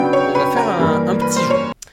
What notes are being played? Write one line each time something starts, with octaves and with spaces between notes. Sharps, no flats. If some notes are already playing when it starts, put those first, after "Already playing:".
Already playing: C#3 F#3 B3 D4 F#4 G5
C#5
B4
A#4
G2 E3 G3 A#3
B4
C5
C#5